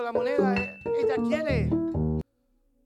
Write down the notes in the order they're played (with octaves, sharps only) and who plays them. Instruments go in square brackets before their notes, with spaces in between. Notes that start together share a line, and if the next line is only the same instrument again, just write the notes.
[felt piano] B4
G3
E7
A#4
A4
A#3
D#5
D#1
E4
D#2